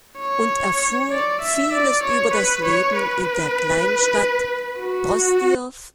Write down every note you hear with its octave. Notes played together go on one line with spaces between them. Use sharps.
C#5
D5
E5
D5
C#5
B4
C#5
B4
F#4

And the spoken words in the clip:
und erfuhr vieles über das Leben in der Kleinstadt Prostiow